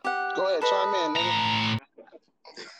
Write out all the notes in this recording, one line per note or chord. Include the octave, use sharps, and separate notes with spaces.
G4 F#5
A4 B4 D#5
A2 A#5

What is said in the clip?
Go ahead, chime in, nigga.